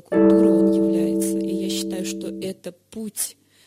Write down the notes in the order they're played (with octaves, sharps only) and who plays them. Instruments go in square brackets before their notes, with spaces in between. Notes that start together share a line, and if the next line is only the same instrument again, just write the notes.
[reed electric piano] C#2 G3 E4 A4 D5